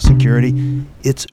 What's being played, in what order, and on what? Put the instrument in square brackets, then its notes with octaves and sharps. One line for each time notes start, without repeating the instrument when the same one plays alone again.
[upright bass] C3 D4